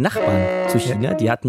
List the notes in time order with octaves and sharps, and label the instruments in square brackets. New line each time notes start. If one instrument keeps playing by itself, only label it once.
[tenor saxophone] A3
[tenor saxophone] F#3 [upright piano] D#4
[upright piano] F4
D#4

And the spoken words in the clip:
Nachbarn zu China. Ja. Die hatten